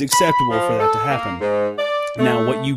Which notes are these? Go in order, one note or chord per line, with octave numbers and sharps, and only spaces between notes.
B5
F3
A4
A#3
G#2
D5
A3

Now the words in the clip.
acceptable for that to happen. Now, what you